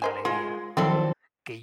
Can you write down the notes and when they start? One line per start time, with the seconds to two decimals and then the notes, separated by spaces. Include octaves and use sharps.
0.02 A#4 C5 G#5
0.25 G#3 F4
0.77 D#3 F3 F#3 C4 E4 A4 D5 G5